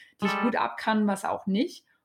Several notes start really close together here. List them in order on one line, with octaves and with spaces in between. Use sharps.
G#3 A4 G3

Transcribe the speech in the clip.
die ich gut ab kann, was auch nicht.